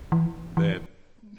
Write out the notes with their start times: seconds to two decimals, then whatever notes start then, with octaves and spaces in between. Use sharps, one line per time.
0.12 E3
0.57 E3